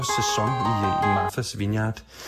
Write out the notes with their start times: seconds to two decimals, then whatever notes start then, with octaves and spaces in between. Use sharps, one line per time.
0.01 C#6
0.08 G#4 C6
0.28 C#5
0.37 C6
0.47 G5
0.60 C6
0.65 D#5 A#5
0.83 G5 C6
1.02 G#4 C6